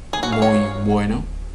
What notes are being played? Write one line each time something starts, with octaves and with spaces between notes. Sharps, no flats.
G#4
F#4
F5
C#5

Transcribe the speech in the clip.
muy bueno.